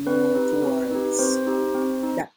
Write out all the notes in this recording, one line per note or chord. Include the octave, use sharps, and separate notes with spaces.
C4 B4
D#4 G4
C4
D#4 G4
C4 C5
D#4 G4
C4
D#4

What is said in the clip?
more towards that